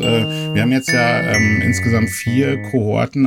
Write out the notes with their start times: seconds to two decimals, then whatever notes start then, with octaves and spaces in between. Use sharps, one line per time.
0.03 D#3 F7
0.88 E3 A6 C#7
1.34 F#2 B6 C#7
2.27 G#2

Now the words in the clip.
äh, wir haben jetzt ja ähm, insgesamt vier Kohorten,